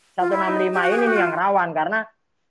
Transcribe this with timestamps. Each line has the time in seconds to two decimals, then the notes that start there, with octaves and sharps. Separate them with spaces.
0.20 F4
0.31 E4
0.48 D#4
0.73 G4
0.82 F#4
0.91 G#4
0.99 G4
1.07 F#4
1.16 F4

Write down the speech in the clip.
165 ini nih yang rawan karena